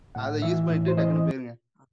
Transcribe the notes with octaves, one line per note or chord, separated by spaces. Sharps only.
A2 F#5
E3 E5
A2
C5
E3 D#5